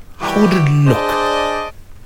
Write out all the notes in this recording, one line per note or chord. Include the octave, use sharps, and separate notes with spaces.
E3 G3 F#4 G4
D4 G#4 C5 D5 D#5